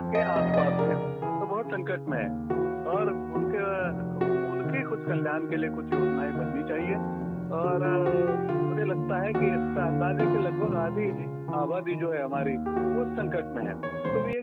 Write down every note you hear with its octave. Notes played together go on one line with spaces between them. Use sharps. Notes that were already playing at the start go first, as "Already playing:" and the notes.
Already playing: F2
D#5
F1 D#5
D#5
D5
C#3 A#4
E3 G#4
C#3
D#2
E3 F#4
D#2 F#4
E2 F#4
F1
C3 F#4
D#3
D#3
D#2
D#2 F#4
D#3
F2
F1
D3 F#4
F4
F1 F#4
G4
D3 F4
D#2
D#2 F#4
D3
E2 F4
E1
C#3
E3
D#3
D#2
G4
D#2 F#4
D#3
E2
C#5
E1 C5